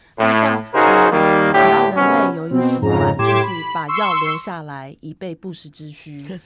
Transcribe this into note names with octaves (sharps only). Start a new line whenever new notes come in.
A2
C#3 D#4 F#4 G#4 A#4 C5
D#3 G3 A#3
A2 D3 G4
F#2 C3 D#3 B3 C#4
B2 C4
F2 G#2 C#3 A#5
A2 G4 C6 D6 G#6 E7
B5
C6 C#6 E6